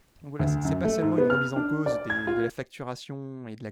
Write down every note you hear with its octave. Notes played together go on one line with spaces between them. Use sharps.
D2
F#2
A3
G#2
B3
F6
D4
D5
G#6
F4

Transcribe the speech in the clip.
Donc voilà, c'est pas seulement une remise en cause de la facturation et de la